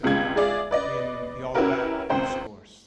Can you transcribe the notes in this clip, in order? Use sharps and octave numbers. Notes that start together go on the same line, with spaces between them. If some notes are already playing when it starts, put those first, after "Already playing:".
G1 C#2 C3 G#3 F4 G#6
G#3 F4 G#4 D5 E5
B4 D5 D#5
C#4 E4 F#4 G4 A#4 B4
G#1 C#2 C4 C5 G5